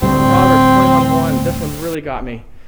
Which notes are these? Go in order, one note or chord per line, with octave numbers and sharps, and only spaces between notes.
D2 A2 G3 C4